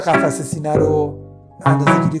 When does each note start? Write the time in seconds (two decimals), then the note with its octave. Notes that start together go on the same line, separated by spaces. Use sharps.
0.14 G3 C#4 E4 G4
0.75 G1
1.66 C#3
1.87 E3 F#3 D#4 E4 C#5 G5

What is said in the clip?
قفس سینه رو اندازه گیری